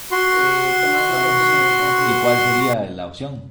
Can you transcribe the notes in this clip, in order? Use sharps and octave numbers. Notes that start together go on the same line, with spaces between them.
F#4 C6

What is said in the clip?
eh, tomas las fotos en, en crudo. ¿Y cuál sería la opción?